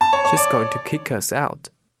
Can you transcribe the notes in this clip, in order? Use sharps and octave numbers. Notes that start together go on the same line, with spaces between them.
A5
C#5
C#5
D5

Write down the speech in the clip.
She's going to kick us out.